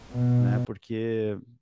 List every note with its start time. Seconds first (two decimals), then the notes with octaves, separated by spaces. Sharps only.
0.11 B2